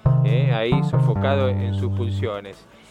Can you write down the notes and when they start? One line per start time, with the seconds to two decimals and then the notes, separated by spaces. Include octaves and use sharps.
0.06 C3 D#3
0.72 D3 F3
0.93 C3 D#3
1.16 G2